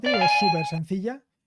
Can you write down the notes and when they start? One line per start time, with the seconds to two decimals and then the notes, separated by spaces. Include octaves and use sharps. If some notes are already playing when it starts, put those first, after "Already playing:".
0.06 D5
0.14 F5
0.21 G#5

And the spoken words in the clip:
te digo, es súper sencilla.